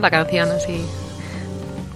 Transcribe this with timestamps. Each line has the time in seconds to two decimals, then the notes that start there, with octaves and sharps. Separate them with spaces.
0.14 D3 G3 C4 D5
0.61 C5
1.40 G4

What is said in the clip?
La canción, así.